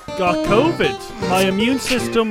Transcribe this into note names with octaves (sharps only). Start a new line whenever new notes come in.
D4
D#4
C3 D#3 G3 F4
A4
G4
F4
G4
C3 G3 A#4
A4
G4
A4
A#4
A4
A4
A#2 F3 G4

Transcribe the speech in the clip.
got COVID. My immune system